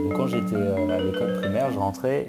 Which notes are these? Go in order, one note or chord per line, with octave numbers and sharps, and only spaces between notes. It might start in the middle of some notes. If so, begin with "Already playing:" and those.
Already playing: D4 A4
F#3
F#3
A3
D4
B4
F#3 A#4
B4
F#3
C5
G3 D5
C4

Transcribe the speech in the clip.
donc quand j'étais euh, à l'école primaire, je rentrais